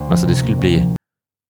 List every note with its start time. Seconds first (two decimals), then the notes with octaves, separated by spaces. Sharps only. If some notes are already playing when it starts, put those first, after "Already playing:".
Already playing: D2 C5
0.09 F3
0.25 C3 A#4
0.42 A#3
0.58 D2
0.74 F3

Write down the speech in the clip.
Alltså det skulle bli